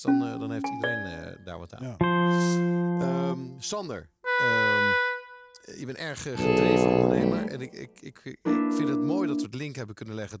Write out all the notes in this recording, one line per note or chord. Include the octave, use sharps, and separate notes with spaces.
C#4
G#5
D5
F3 C5
B4
B1 G#4 A4
G3 A3
A#3 D4 E4 B4